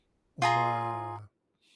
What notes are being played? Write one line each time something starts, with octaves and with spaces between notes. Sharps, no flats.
F4 G#4 A#5 C6